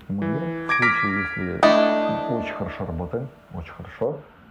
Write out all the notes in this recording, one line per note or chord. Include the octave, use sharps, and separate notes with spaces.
E3
D6 G#6 A#6 D7
D6 F6 A#6 B6 D7
A3 D4 E4 D#5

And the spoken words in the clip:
мы, в случае, если очень хорошо работаем, очень хорошо,